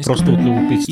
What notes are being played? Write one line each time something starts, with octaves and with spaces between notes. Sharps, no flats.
F3
B3
D4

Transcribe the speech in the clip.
Искат Просто да, от любопитство.